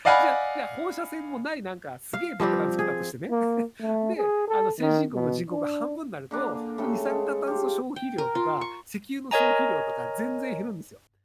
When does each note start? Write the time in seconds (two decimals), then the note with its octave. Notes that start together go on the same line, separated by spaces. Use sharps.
0.05 D5 D#5 F5 F#5 G#5 B5
2.13 F5
2.40 F3 G3 C4 G4
2.79 G#4
3.30 A#3
3.81 A3
4.17 G#4
4.48 A4
4.80 D#3
5.14 B2
5.50 D4
6.31 D3 A#3 D4 G#5
6.78 C#3 A3 A4 G5
7.05 G#3 A4
7.47 F4 G4
7.96 G5
8.18 A#4
8.35 F4
8.61 C#6
9.31 A#4 C#5 D#5 G#5 A#5